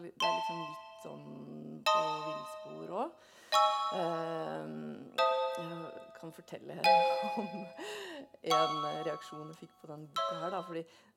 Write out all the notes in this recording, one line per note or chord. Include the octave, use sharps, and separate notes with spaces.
E5 A5 C6
D#5 A5 C6 D#6
D#5 G#5 C#6 E6
C5 E5 A5 D#6
C5 E5 G#5
F#5 C#6 E6
C#5 E5 C6 E6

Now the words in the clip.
det, er liksom litt sånn på villspor òg. Jeg kan fortelle om en reaksjon jeg fikk på denne boka. her. Da, fordi